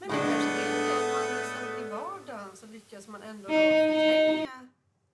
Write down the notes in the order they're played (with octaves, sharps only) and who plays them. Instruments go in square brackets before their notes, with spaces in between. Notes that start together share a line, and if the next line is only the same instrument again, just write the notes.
[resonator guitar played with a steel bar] A2 G#3 D4 [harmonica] A3 B3 D#6
[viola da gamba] D#4
D#4